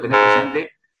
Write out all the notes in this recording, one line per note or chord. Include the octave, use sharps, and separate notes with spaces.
G#2